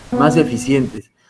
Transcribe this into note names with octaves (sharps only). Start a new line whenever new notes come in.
B3